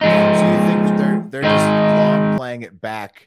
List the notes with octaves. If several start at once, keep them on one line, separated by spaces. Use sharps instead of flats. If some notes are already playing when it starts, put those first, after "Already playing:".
F3 G#3 D#4
D#3 G#3 D#4